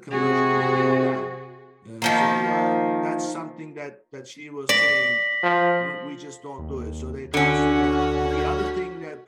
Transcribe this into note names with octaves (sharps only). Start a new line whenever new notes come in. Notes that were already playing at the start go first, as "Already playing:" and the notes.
C3 F#4 G#4
D#3 F3 A#3
D5 A#6 B6 F#7
F3
D#2
D2 D3 C#4 F#4